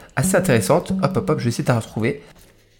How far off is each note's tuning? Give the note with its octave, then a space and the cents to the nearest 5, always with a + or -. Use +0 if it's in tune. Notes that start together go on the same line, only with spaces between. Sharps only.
F#3 +30
F#3 +45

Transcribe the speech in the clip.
assez intéressante. Hop, hop, hop, je vais essayer de la retrouver.